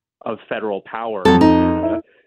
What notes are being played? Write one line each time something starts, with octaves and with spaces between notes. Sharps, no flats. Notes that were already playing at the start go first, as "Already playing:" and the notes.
F2 F#3 A4
D#4
E4